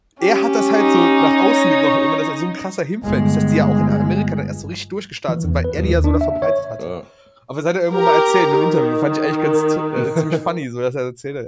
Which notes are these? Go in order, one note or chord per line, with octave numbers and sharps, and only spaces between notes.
C#4 G4
D#4
C#5
G1 G#3
E3
E2
B4
D#2
D4
E5
C#5
G4 A#4
D#3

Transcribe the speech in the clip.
er hat das halt so nach außen gebracht, irgendwann, dass er so ein krasser Him-Fan ist, dass die ja auch in Amerika dann erst so richtig durchgestartet sind, weil er die Mhm. ja so da verbreitet hat. Ja. Aber das hat er irgendwo mal erzählt in einem Interview. Fand ich eigentlich ganz äh, ziemlich funny, so dass er erzählt hat.